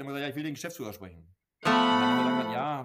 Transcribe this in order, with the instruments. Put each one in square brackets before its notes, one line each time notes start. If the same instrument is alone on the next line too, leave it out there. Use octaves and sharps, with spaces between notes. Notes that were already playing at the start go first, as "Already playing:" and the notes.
[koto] F3 A3 [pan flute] B3 [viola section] F#5 B5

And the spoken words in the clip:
immer gesagt, ja, ich will den Geschäftsführer sprechen. Und dann haben wir gesagt, ja,